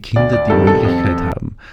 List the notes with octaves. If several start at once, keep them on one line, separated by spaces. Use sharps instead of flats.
D2 D5
D5
C3 D#3 G3 B3 A4
A4
F2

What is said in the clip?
Kinder die Möglichkeit haben,